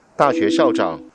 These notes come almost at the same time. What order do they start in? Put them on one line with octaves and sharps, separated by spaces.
B4 E4 C4 D#4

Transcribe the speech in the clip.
大学校长。